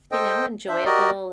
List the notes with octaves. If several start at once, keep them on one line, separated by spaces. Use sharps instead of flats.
A4 C5 D#5 G5
D4 C5 E5
F#4 G4 A#4 D5 D#5